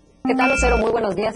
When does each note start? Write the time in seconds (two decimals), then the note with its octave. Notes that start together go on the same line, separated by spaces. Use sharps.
0.25 C4
0.41 F6 D7 E7
0.58 A#1